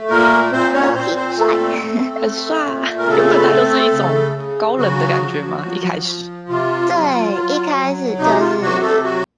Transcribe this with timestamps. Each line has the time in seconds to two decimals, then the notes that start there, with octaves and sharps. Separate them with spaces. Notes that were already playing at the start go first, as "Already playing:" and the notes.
Already playing: A3
0.09 A#2 A#3 A#4
0.52 A#2 C4 C5
0.73 C#4 C#5
0.95 A#2 C4 C5
1.16 C4 C5
1.37 A3 C4 A4
1.80 C4
2.23 A3
2.65 A#2
2.98 A#4
3.08 C#3 A3 A4
3.51 C4
3.92 C#3
4.35 C#3
4.78 C#3 F#3 F#4
5.21 F3
5.63 F3
6.05 F3
6.49 C3 F4
6.90 F#3
7.34 F#3
7.76 F#3
8.19 C3 D#4
8.40 F4
8.61 C3 F#3 F#4
8.82 A3 A4
9.03 F#3 F#4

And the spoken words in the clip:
Todoroki 帅，很帅啊！原本他就是一种高冷的感觉吗？一开始，对，一开始就是